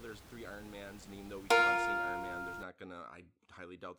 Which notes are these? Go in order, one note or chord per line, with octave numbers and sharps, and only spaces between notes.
F4 A#4